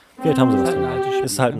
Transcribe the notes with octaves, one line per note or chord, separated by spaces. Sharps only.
C4
G4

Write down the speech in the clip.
Vielleicht haben sie Ist was halt altes gemacht. Ist Spiel, halt ne?